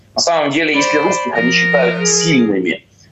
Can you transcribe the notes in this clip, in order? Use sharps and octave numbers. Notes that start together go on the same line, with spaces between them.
C5 D5 B5
F3 A#4 A#6
G#4